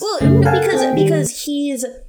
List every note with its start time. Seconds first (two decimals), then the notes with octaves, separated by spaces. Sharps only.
0.21 F#2 C#3 A3 C#4
0.45 A4 A#4 F5 F#5 G#5 A5
0.73 C4 G#4 G5
0.93 D#3 G3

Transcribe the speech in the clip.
well, no, because because he's